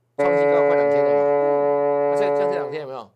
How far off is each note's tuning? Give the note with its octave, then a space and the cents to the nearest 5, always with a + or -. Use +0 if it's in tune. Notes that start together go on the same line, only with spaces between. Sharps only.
D3 -40